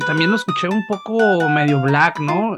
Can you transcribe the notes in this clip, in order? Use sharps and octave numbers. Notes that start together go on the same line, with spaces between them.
B4
B4
D#6
A5
D6
F#5
F#5
F5
A#5
B5
F4